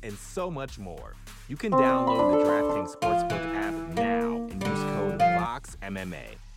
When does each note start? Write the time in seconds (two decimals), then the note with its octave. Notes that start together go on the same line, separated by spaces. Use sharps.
1.72 C4
1.89 D5
2.07 B5
2.19 D4
2.33 A4
2.48 C6
2.69 D4
3.02 F3 F4
3.30 E3
3.97 A#3
4.61 D3 G3
5.20 F3 F5